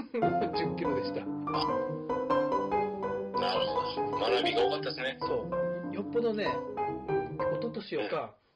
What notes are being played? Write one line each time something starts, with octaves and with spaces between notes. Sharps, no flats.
F2 F4 F5
D#3
G#4 G#5
F2
G2 B4 B5
G2
D3
D#3 D6
C6
B5
B3 C5 C6
D#3
C4 B4 B5
D3 C5 C6
G3 B4 B5
G3 G#4 G#5
G3
B4 B5
G3
B3 B4 B5
G#1 C5 C6
G#5
G#1 B4 B5
D3 G#4 G#5
B4 B5
D3
G4 G5
D3 F4 F5
D3 G4 G5
D#2
B3
C2 B4 B5
F3
C5 C6
F3
G2
D3
D3
C4 B4 B5
G#3
G#4 G#5
C2
D#2 G4 G5
D#2
C5 C6
D#2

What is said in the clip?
10キロでした。なるほうんど。学びが多かったですね。そう。よっぽどね、うん、一昨年よか